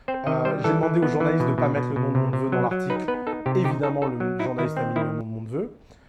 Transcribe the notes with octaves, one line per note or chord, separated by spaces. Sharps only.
C4 C5
D#3 D#5
G3 C5
E3 A4
E3
B3
E3
B2
B2
B2
B2
C3
C3
F#3
F#3
D#4 B4
B3 B4
D#4 A4
C3 G4
D#4 G4
D#4 A4
D#4 A4
F#3
D#4 E4
D#3 E4
C4
D#3 E4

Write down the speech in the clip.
Euh, J'ai demandé aux journalistes de ne pas mettre le nom de mon neveu dans l'article. Évidemment, le journaliste a mis le nom de mon neveu.